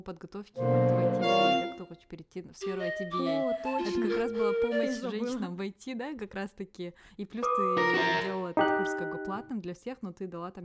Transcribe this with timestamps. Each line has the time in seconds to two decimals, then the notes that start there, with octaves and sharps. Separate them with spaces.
0.56 B2 D3 F#3 A#3 C5
1.22 G3 C4 F4 A#4 C#5 F5
2.61 G4
2.79 D#5
3.11 D6
3.25 E5
3.64 A5
3.78 F4
4.09 A#4
4.34 A#4
4.71 D5
7.43 B4 D6 D#6
7.78 A#4 A#6
7.94 F#4 A#4
8.57 D#4 G4 F#6